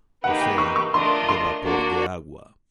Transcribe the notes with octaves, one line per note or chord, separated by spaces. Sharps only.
A#3 D#4 G4 B4 F#5
G5
C#6
C#6
A3 D4 F4 A#4 D#5 C6
C6
A#3 D4 F#4